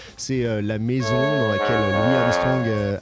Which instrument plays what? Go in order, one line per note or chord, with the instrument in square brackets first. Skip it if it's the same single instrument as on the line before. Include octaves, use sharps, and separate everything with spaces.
[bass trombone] A3 [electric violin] C#5
[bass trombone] G#2
F2